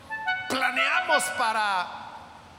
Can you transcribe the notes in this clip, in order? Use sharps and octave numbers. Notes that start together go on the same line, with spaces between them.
A5
F#5
F#5
E5
F#5
F#5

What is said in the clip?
Planeamos para